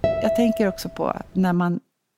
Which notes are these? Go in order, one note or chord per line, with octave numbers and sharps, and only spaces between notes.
E5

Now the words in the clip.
Jag tänker också på när man